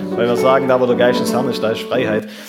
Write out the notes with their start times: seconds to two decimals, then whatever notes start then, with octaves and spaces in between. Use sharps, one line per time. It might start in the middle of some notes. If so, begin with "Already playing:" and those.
Already playing: G2 F#3
0.11 F#4
0.37 A4
0.64 G4
0.89 G2 F#3 F#4
1.02 B3
1.15 A3
1.28 A3
1.93 F#2 E3